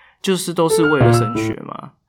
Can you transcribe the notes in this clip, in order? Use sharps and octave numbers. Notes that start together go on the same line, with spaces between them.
A4
F6
A#2
E6
A2